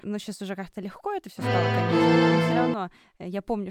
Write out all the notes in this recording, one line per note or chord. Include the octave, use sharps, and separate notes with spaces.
A2 C3 B3
E3 A#3 A4 C5